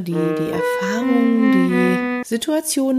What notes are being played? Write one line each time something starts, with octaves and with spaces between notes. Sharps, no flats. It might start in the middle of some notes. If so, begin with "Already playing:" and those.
D#3
B4
C4
C4
B3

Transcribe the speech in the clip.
die, die Erfahrung, die Situation